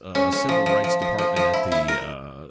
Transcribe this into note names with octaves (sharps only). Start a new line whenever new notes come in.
C#4
C#4
F3
F3
F3
F3
F3
F3
E4
E4
A#4